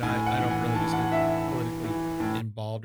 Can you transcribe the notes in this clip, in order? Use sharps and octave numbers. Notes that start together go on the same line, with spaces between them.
A2 G#5
F#5
E3
G#5
E3 A5
F#5
E3 E5
E3
E3
A2